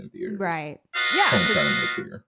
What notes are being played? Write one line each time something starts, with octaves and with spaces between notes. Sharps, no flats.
F4 F#4 B4 D#5 F5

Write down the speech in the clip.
in theaters. Right. Yeah. I'm trying to make here.